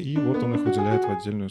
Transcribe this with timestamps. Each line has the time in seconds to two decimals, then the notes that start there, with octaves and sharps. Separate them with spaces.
0.16 D4
0.34 B3
0.54 D4
0.66 F#4
0.78 G#4
0.91 F#4
1.04 G#4